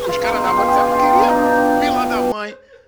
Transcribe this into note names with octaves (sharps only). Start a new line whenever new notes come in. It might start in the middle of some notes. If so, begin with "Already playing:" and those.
Already playing: G#4 B4
F4
B2 D#4
F4
F4
G4
G#4
G4
F4
D#4
B2 D4
D#4
D4
B2